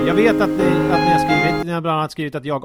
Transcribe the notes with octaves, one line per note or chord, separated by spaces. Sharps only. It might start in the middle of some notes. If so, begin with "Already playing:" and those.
Already playing: D#3 C4 D#4 G#4
D#2 D#3 C4 G#4
G#5
D#3 G#3 F4 G#4 F5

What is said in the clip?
Jag vet att ni, att ni har skrivit, ni har bland annat skrivit att jag